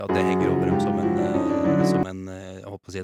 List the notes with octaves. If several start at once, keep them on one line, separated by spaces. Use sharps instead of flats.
F#2 F#4 G#4
C#3 F3 E4 F#4
G#2 F4 G4
F3 E4 F#4
D4 E4
F2 C#4 D#4
D4 E4
D3 F#3 D4 E4
E4 F#4